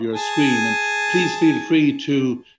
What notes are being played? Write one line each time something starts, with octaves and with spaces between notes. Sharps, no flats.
G#4 G#5 A5